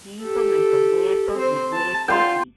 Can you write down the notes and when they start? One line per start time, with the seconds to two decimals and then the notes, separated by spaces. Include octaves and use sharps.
0.22 G4 A4
1.35 C4 C5
1.73 A5
2.08 F4 G5 C6